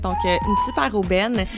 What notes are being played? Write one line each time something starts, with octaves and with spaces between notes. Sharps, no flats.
G#5
A#5
B5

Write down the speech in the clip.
Donc, euh, une super aubaine.